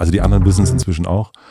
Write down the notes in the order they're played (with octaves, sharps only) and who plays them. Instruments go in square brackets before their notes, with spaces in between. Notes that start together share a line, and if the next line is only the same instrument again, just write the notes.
[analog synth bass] G#1
F#2
C3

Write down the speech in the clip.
Also die anderen wissen es inzwischen auch,